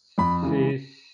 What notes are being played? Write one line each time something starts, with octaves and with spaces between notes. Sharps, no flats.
F2 B5
C#3 E3 G#3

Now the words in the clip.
C'est